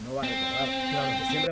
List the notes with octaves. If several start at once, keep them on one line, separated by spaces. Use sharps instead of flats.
C4
C4